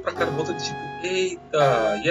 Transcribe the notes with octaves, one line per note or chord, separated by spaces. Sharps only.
F#2 C#3 B3 G#5
D#3 D#4 G#4 F5 G5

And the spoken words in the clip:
para a cara do outro e tipo, eita, e